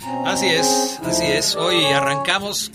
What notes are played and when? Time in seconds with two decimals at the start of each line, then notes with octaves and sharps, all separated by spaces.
0.02 B2 C4 C#4 A#5
0.53 C4 C#4 G#4 C5
1.00 D2 F3 D#4 E4
1.54 G4 A4 D5
1.80 C#4 C#5